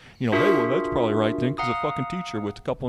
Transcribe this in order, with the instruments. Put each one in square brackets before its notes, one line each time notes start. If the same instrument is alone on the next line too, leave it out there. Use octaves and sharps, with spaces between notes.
[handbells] D4 F4 F#4 G#4 A#4 E5
F5 F#5 A#5 D#6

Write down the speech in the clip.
You know, hey, well, that's probably right then, because a fucking teacher with a couple